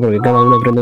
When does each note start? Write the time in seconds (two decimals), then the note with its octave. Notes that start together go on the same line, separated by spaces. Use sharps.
0.10 B4
0.16 E6
0.21 F#5
0.27 A#5
0.32 C#6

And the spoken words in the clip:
porque cada uno aprende